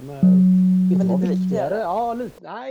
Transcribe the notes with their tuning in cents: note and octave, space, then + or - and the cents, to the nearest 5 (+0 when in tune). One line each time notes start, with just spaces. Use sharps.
F#3 -5